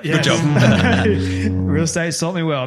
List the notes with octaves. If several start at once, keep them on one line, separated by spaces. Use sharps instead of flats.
E3
E3
D3
B2
F#2